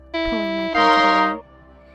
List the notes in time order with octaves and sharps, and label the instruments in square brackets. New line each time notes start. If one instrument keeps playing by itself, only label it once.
[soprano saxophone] E4
[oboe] D#4 [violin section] A#4 C#5 C6 [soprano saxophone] F5